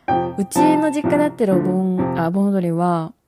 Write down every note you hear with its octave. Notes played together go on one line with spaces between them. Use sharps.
F2 C3 F3 G5
C2 C3 F3 A5
C2 C3 F3
D2 D3 F3
F2 C3 F3